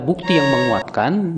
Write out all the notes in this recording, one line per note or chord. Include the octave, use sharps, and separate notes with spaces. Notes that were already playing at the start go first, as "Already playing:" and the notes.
C#5 A#5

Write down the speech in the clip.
bukti yang menguatkan